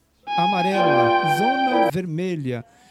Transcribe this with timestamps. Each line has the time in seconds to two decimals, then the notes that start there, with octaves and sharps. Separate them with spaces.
0.28 G#5
0.75 G2 G3 A#3 F4 G5
1.70 A#2 F3 C4 E4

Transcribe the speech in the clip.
amarela, zona vermelha,